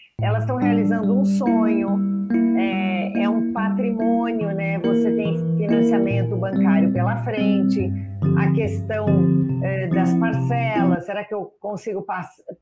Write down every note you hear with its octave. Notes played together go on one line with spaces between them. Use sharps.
A2
G3 D4
G3
A#3 E4
G3
A#3 E4
G3
A#3 E4
G3
A#3 E4
E3
A#3 E4 A#4
E3
A#3 E4 A#4
A#2
G3 C4
A#2
G3 C4
G2
D3 F3 C4 G4
G2
D3 F3 C4 G4
C3
F3 C4 E4
C3
F3 C4 E4